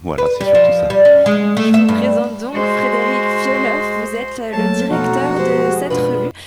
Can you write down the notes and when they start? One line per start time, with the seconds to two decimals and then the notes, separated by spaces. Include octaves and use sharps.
0.18 B4
0.41 G3
0.55 F3
0.90 G3
1.05 C#4
1.26 G#3
1.57 A3
1.74 E5
1.88 G2
2.52 G#3 F#4 C5
4.53 F#3 A3 A#3 C#5 A5
4.90 B2 F3 A3 A#3 D#4 F#4
5.36 G#3 G4 C5
5.90 B2 D4 F4 B4